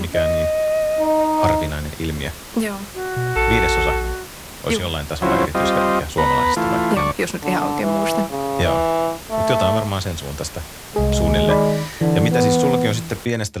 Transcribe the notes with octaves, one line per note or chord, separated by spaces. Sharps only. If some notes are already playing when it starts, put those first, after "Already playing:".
D#5
D#4
F#4
B2
A#1 A4
F3 F#3 C4 C#4 E4
G3 C4 F4 D#5
B3 B4 A#5
E3 A3 F4
D2 D5 C#6
D3
E3
C#3
E3
A3
C2 G#3 G#4
D#3 D5 B5
D3 E3
B3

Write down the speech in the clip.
mikään niin harvinainen ilmiö. Joo. Viidesosa. olisi Juu. jollain tasolla erityisherkkiä suomalaisista vaikka. Joo, jos nyt ihan oikein muistan. Joo, mutta jotain varmaan sen suuntaista suunnilleen. Ja mitä siis sullakin on sitten pienestä